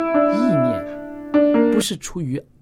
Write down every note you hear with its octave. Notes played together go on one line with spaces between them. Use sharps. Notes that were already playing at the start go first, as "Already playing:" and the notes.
Already playing: E4
D4
D4
A#3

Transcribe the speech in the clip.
意念，不是出于